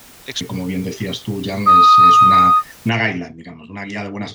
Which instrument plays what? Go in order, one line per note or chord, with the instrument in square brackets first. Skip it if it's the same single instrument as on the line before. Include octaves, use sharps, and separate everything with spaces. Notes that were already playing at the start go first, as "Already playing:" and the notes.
[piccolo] D#6